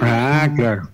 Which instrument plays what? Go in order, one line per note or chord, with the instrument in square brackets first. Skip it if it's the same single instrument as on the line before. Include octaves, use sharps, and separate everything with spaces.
[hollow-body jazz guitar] D3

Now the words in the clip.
Ah, claro.